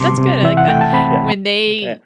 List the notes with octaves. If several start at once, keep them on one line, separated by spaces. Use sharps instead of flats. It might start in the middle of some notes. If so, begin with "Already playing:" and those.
Already playing: C3 G3 B3 A5 C6 D6
C3
E3 E5
F#5
A3 G5
A5
C4 B5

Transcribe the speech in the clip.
That's good. I like that. Yeah. When they Yeah.